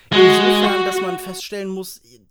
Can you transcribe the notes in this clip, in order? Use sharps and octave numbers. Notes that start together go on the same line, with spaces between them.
G#3 F#4
F#4